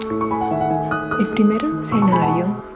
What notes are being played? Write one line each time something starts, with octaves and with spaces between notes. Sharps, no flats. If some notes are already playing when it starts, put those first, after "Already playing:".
Already playing: A3 C#6 E6
A2
C#6
A3 G#5 B5
F#5
D#3 E5 G#5
F#5
D#3 E5 G#5
D#3 D#6 F#6
A3 D#6 F#6
A3
A3
D#3
B2 C#6 E6
A5 C#6
G#3 G#5 B5
F#5 A5
G#3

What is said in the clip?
El primer escenario